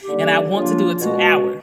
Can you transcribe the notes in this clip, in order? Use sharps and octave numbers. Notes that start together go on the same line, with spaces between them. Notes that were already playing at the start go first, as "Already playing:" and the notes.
D3 G3 A#3 D#4 G4
C#3 F3 A#3 D4 F4
B2 G#3 C#4 F#4